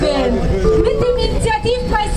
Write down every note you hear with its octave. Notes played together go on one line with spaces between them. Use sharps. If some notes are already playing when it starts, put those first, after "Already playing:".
Already playing: C5 E5
A4
B4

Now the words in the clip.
wählen. Mit dem Initiativpreis